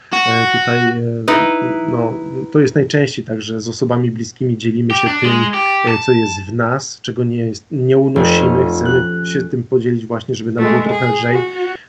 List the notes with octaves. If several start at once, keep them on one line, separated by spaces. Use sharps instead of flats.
F#4
D#4 E4 B4
G4
D4
G#3
G4
A5
F1
C#4
F#6
G#3 A3
G#4
F#4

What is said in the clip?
E, tutaj e, no, to jest najczęściej tak, że z osobami bliskimi dzielimy się tym, e, co jest w nas, czego nie, jest, nie unosimy, chcemy się tym podzielić właśnie, żeby nam było trochę lżej